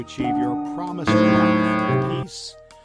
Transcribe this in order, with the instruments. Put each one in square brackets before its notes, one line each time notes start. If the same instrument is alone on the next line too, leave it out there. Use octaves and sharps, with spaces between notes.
[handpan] D4 F#5
[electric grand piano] A2 [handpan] F#3 D#4 C5
[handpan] C3 G4